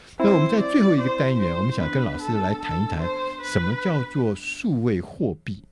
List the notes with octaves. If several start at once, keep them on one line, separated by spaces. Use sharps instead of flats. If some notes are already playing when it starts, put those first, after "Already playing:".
C4 E4 C5
D5
C5
C5
B3 D4 B4
A4
A4
C5
B4